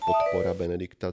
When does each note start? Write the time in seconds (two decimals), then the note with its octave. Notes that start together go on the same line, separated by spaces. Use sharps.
0.02 A5
0.08 E5
0.14 D#6
0.20 D5
0.26 B4